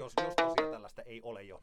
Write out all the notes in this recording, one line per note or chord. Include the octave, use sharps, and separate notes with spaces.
F3
E3
D#3